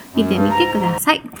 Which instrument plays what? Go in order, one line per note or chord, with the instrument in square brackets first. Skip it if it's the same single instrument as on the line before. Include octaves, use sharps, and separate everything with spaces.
[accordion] F#2
G2
[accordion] G#2 [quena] A#5
[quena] A#5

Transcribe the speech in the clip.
見てみてください。